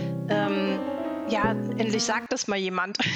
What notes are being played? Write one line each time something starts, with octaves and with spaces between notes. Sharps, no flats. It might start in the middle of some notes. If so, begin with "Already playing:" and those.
Already playing: C3 E3 G3 C4 C#4
D#4
D4
C#4
C4
C4
C#4
E4
D#4
C#4
C4
B2 G#3 B3 C#4
B3
A#3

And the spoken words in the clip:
ähm, ja, endlich sagt das mal jemand.